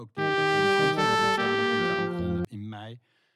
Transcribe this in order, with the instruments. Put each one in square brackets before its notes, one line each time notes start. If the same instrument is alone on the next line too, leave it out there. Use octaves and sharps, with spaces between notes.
[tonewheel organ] D#3 [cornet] G4
[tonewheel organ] D#3
G3
D#3
[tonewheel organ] G3 [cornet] A4
[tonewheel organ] G3
[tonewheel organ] A#3 [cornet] G4
[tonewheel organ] A#3
F3
F3
F2